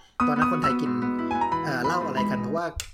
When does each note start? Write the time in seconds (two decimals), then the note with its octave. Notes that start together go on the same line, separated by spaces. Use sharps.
0.20 B3 D#6
0.36 B3
0.42 D#6
0.53 F#4
0.64 E6
0.69 B3
0.86 G#2
1.02 B3
1.19 E4
1.31 B3 G#5
1.41 A#5
1.51 E3 B5
1.68 E3
1.84 E3 B5
2.01 G#2
2.17 G#3 B5
2.34 D#4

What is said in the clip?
ตอนนั้นคนไทยกินเอ่อเหล้าอะไรกัน เพราะว่า